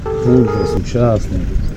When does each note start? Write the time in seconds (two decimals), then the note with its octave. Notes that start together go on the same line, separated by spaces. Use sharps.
0.06 G2 G4 A4
0.26 G#4 A#4
0.47 A#3 G#4 A#4